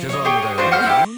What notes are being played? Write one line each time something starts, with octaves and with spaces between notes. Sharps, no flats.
C#5 D#5
G4 G#4 G5 C#6
D#5
D4 F4 F#4 C5
F#5 F6 G6
E4 F#4 G4